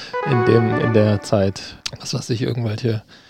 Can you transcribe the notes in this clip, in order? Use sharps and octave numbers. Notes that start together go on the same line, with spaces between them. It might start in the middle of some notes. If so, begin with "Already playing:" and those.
B4
G#4
F#4
D4
D4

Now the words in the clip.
in dem, in der Zeit. Was weiß ich, irgendwelche